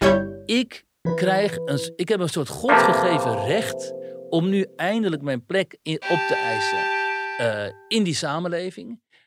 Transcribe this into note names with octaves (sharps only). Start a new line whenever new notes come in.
G1 G3 E4 C#5 G6
E3 E4 B4
C3 E3 F3 A3 A#3
G4 A5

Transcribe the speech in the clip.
ik krijg een, ik heb een soort godgegeven recht om nu eindelijk mijn plek op te eisen uh, in die samenleving.